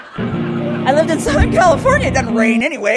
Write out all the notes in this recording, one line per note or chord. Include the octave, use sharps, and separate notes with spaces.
A#2 G3 A3
A2 D3 F3 A#3
C#2 A#2 D4
G#1 G2 B2
B1 F2
A#3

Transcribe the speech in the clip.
I lived in Southern California. It doesn't rain anyway.